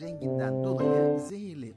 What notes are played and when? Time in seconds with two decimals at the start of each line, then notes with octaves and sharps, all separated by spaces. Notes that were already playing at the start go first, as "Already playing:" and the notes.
Already playing: D4 D5
0.22 C3
0.79 D3 C4 C5